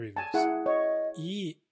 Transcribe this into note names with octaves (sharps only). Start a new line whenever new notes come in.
G#5 A5
E4 G#4 F#5
C#5 D#5